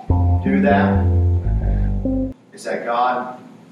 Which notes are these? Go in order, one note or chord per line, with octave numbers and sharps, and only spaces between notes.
F2
G3
G2
F2
G#1
G1
C4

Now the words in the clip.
do that, is that God